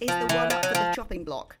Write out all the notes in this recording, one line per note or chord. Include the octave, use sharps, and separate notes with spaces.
F3
E3
F3
F#3
F3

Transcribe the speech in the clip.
is the one up for the chopping block.